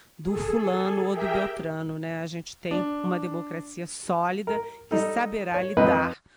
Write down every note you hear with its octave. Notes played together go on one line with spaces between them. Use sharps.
G#4 A4
G4 G#4 A#4 E5 G5
D4
A#4
G3 D#4 A4
C#5
F2 D#4 G4 B4 D#5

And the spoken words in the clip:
do fulano ou do beltrano. Né? A gente tem uma democracia sólida que saberá lidar